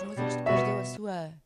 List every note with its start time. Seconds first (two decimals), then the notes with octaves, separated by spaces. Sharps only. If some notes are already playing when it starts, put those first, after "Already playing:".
Already playing: C#5
0.16 B2 G3 D4
0.46 B2 G3 B3 F#4 E5